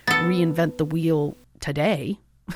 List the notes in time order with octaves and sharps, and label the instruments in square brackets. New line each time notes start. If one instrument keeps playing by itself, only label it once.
[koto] B3 A4 [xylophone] A6 C#7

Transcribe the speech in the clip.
reinvent the wheel today